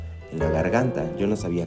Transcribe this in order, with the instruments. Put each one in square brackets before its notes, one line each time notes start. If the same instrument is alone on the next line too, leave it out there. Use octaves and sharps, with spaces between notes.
[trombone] F3 [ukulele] G#4 A#4 C#5